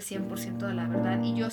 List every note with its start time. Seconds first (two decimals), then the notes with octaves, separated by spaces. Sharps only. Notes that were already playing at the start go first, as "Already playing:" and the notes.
0.13 A#2 E3 G3 A#3 D4
0.93 E3 G3 A#3 D4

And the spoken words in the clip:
100% de la verdad y yo